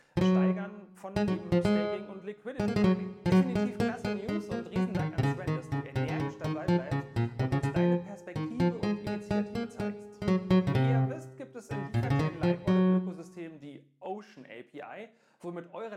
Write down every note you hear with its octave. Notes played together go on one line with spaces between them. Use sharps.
F3
F#3
G#3
F#3
F3
G#3
G#3
A#3
G#3
F#3
F3
F#3
G#3
A#3
G#3
G#3
A#3
F#3
F3
D#3
C3
C#3
D#3
C#3
C3
D#3
C#3
D#3
F3
C#3
A#2
C3
C#3
C#3
F3
D#3
F3
G#3
G#3
G#3
A#3
G#3
G#3
F#3
F#3
C#3
C3
C#3
A#2
C3
C#3
D#3
F3
F#3